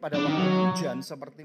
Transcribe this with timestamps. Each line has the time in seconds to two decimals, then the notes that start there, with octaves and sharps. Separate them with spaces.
0.14 D4
0.26 D#3
0.37 F#3